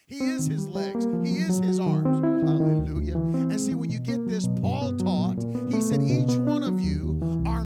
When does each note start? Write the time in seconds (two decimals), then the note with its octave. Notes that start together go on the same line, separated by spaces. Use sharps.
0.20 C4
0.39 D#3
0.58 G3
0.75 G3
0.95 A#3
1.13 F3
1.31 F#3
1.50 F#3
1.68 F#4
1.87 D#3
2.05 C4
2.23 E4
2.42 D#3
2.60 D#3
2.79 D2
2.97 D2
3.15 E3
3.34 C4
3.52 G#3
3.72 E3
3.89 B2
4.08 A#3
4.27 F#3
4.44 B2
4.63 G2
4.82 B3
5.00 F#3
5.18 A#2
5.37 A#2
5.55 B3
5.73 A3
5.92 C#3
6.10 B2
6.28 B3
6.47 D4
6.66 F#3
6.84 D#2
7.03 D#2
7.22 E3
7.39 C2